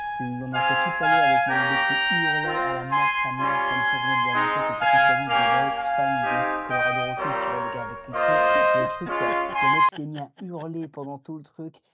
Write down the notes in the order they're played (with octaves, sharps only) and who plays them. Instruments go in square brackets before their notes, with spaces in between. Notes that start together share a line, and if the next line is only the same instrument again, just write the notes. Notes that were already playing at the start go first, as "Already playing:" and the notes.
Already playing: [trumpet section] G#5
C4 G4 F5 G#5
F5 G#5
A#3 C#4 G4 G5 A#5
C4 F4
G#5 C6
G3 C#4 F4 G#5 C6
G#3 C4 D#4
F5 G#5
A#3 C#4 G4 F5 G#5
F5 G#5
C4 D#4 G4
D#5 G5
G3 C4 F4 A#4 C#5
A#3 F4 C5 D#5
G#3 C#4 F4
G#5 C6